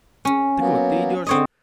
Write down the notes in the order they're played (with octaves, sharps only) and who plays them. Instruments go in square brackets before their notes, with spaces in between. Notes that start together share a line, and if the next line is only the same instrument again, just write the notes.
[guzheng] C#4
[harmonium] F#3 A#3 B3
[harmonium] D3 [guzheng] C4 C#5 D#5